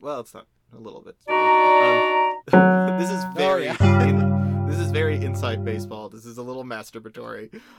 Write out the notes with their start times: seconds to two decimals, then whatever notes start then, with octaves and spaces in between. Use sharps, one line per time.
1.29 D4 D#4 F#4 D5 A#5
2.53 F#3
3.80 G2 C#3 G3 F4